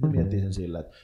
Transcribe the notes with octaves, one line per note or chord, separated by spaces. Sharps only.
D#3
G#2
E2
G2